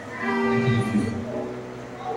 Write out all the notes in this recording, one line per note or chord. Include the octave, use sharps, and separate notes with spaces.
A#3 G4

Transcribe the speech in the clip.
é que ele viva.